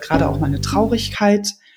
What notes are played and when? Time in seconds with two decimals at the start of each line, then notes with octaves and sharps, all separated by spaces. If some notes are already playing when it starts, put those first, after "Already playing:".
0.14 G1 G2 D3 C#4
0.73 C#4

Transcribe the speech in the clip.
gerade auch mal eine Traurigkeit.